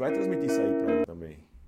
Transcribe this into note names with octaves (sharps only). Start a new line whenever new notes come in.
C#4 E4 A#4 E5
C#4 E4 A#4 E5
A#3 D4 A#4 E5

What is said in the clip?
vai transmitir isso aí para ela também.